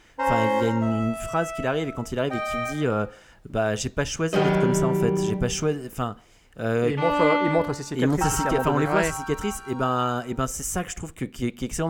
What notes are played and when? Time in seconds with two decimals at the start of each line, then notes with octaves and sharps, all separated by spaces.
0.19 C#4 C5 A#5 C6
0.82 E5
2.31 D#5 G5
4.33 D#3 F#3 G3 D#5
6.97 D4
8.21 G5 A#5 C#6 E6 F6 G6